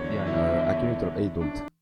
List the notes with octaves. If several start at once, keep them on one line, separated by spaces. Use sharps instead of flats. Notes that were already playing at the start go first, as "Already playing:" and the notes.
Already playing: E2 D3 F#3 C#5
E4
D4